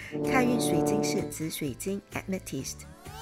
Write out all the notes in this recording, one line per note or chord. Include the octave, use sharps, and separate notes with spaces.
F#2 A#2 D3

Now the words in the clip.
开运水晶是紫水晶 Amethyst。